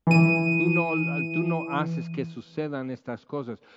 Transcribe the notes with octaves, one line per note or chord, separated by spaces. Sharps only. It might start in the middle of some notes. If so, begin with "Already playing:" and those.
E3 D#7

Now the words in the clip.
Tú no, tú no haces que sucedan estas cosas.